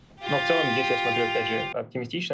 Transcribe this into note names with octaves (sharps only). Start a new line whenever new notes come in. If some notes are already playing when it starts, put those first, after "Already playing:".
F4 G4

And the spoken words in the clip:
Но в целом здесь я смотрю, опять же, оптимистично.